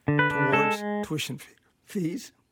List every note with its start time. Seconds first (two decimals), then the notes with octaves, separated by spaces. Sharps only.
0.08 D3
0.19 B4
0.31 D4
0.53 G#3 A4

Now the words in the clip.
towards tuition fee, fees